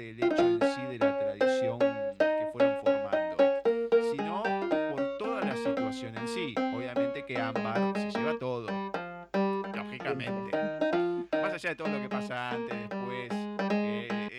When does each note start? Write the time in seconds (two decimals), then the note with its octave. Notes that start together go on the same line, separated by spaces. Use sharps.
0.22 F4
0.31 D#4
0.38 F3 F4
0.61 C#4 C#5
1.01 C#4 C#5
1.41 C4 C5
1.80 C#4 C#5
2.20 D#4 D#5
2.60 C#4 C#5
2.86 C#4 C#5
3.13 D#4 D#5
3.39 C#4 C#5
3.65 A#3 A#4
3.92 A#3 A#4
4.19 G#3 G#4
4.45 G3 G4
4.62 F4
4.71 D#3 D#4
4.98 C#4
5.24 C4
5.42 G#3
5.51 A#3
5.65 C#4
5.77 C4
6.16 A#3
6.57 C4
6.96 C#4
7.36 C4
7.56 G#3
7.75 G3
7.95 G#3
8.15 A#3
8.68 G3
8.94 F3
9.34 G3
9.64 G3
9.74 G#3
10.00 F3
10.27 G3
10.53 D#3 D#4
10.81 D#4
10.93 F3 F4
11.33 D#3 D#4
11.85 G#3
12.11 G#3
12.51 A#3
12.71 G#3
12.91 G3
13.30 G#3
13.59 G3
13.70 G#3
14.10 G#3